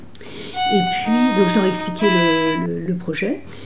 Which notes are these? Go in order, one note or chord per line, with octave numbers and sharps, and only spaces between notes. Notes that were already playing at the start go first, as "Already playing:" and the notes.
F#5
D#4
E4